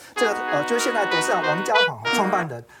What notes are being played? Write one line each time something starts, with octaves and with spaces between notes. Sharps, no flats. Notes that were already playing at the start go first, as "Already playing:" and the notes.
B3 D#4 F#4 G#4
G#4
A#4
B4
C5
B4
A#3 D#4 F#4 A#4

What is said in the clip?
这个呃，就是现在董事长王家煌创办人。